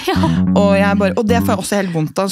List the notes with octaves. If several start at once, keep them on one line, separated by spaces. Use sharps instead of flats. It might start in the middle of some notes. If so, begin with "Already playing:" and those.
F#2
E2
F#2
F#2
F#2
G2